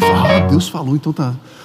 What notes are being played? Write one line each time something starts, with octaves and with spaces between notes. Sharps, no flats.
F#2 A#4
D#5
F#2 C#5